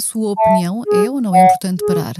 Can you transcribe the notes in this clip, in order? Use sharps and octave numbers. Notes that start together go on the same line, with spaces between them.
E5 A5
G#4
C#5 F#5
G#4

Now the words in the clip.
sua opinião, é ou não é importante parar?